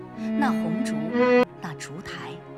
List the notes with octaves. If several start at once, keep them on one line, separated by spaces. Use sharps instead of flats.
A3
B3